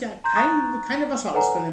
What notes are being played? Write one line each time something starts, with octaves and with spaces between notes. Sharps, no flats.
A#5 C6 G6
A#5 C#6 D#6 F#6 A6
A4 B4 C#5 F#5 G#5 A#5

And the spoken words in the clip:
Jahr kein, keine Wasserausfälle